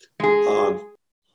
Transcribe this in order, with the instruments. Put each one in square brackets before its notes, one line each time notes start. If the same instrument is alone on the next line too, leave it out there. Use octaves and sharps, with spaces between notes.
[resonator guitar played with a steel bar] G#3 G#4